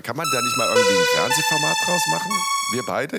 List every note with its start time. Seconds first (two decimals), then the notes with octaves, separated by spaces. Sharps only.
0.24 E6
0.75 B4
1.30 A5
2.30 C#6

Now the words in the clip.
Kann man da nicht mal irgendwie ein Fernsehformat draus machen? Wir beide?